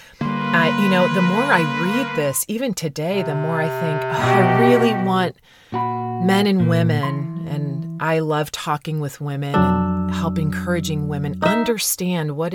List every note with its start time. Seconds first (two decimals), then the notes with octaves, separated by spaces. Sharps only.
0.21 D3 G3 A#3 B4 C6
3.11 C3
4.21 B2 F#4 G4
5.72 A#2 F#4 B5
6.60 A#2 A#3
7.03 E3 C6
9.54 F2 F#3 D4 E6
11.42 D#4 E5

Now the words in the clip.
uh, you know, the more I read this, even today, the more I think, oh, I really want men and women, and I love talking with women and help encouraging women understand what